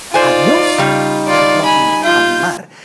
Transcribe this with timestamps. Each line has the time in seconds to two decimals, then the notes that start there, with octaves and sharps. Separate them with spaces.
0.14 D#4 F4 C5 D5 G#5
0.78 C#3 G3
1.28 F4 D5
1.65 G#5 B5
2.04 F4 G6